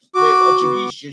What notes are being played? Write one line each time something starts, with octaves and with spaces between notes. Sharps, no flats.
F#4 D6
B3